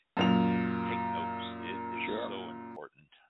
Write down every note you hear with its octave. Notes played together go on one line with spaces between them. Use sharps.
F#2 A#2 F7